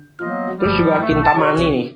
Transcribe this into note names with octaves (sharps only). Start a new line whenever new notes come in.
F#3 A#3 B3 C5 D#5
F3 G3
A3
A5
F#4 G#4 C#5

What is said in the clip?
Terus juga Kintamani nih.